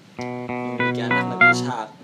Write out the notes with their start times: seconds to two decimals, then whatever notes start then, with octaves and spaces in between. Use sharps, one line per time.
0.19 B2
0.49 B2
0.79 B2 B4
1.11 F#3 B4
1.41 B2 F5